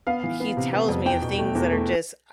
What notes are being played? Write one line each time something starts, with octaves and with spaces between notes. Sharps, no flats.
B3 F5
E3
B3
C3
B3
F2
E2 G5
B2
A3
E2
A3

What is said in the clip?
he tells me of things that are just